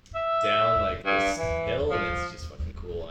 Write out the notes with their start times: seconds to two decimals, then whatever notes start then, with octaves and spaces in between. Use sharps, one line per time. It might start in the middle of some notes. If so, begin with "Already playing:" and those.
0.14 E5
1.06 G2
1.37 E3
1.90 F3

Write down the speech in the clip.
down like this hill, and it's just fucking cool.